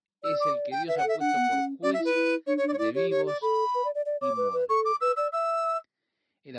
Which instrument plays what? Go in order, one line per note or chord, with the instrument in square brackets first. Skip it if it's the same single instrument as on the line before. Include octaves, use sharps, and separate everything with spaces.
[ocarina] D5 [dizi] E6
[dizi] D6
G5
[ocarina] B4 [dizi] E5
[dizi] F#5
[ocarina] A4
[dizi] E5
[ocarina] D4 [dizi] F#5
[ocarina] B3
C#4
[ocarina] C#4 [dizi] D5
[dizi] E5
[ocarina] E4
[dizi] B4
[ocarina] E4
[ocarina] D4 [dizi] C#5
[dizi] C#5
[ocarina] D4 [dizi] D5
[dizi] C#5
[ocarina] E4 [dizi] D5
[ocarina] G4 [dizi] C#5
[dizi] C#5
D5
[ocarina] A4 [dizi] B5
[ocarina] B4
D5
D5
D5
[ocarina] C#5 [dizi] D6
[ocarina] B4
B4
[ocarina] A4 [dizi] C#6
[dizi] D6
[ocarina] B4 [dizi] E6
[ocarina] D5 [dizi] E6
[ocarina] E5 [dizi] E6